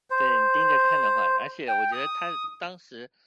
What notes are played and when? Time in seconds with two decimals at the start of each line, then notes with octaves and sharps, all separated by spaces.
0.10 C5
1.68 G5
1.92 D#6